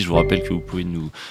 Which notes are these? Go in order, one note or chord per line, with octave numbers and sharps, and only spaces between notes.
G1 G4 D5 C7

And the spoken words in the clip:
Je vous rappelle que vous pouvez nous,